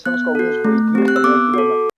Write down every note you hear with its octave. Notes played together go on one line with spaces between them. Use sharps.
B3 F#6
F#4 A4
A3
C4 G4
F#6
E6
B3 D6
F#4 A4